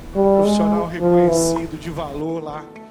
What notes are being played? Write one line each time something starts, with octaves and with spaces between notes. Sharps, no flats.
G3
G#3
F3
E3